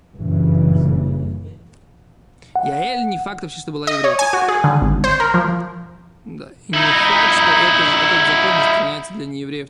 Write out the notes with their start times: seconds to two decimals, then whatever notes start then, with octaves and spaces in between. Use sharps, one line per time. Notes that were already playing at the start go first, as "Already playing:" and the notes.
0.16 F#1 G2 A#2 C#3 E3
2.56 F#5
3.87 D#5
4.04 C#5
4.19 G#5
4.33 F#4
4.48 G#4
4.64 D3
4.82 G#1
5.04 C5
5.20 A#4
5.34 F3
6.74 D#4 E4